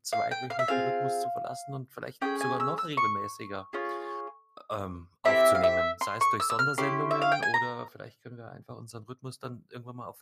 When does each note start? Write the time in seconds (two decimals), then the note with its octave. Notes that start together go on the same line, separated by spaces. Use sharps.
0.13 F5
0.31 G5
0.50 F5
0.59 E5
0.68 C4 F4 G#4 F5
2.22 C#4 F4 G#4 G5
2.41 G#5
2.60 E6
2.78 E6
2.97 C#6
3.73 C#4 F4 G#4
5.25 C4 E4 G4 E5
5.55 F5
5.64 E5
6.01 C6
6.21 C#6
6.40 E6
6.50 E6
6.59 F6
6.78 C#4 E4 G4 C6
7.11 E5
7.22 F5
7.32 G5
7.43 G#5
7.54 A#5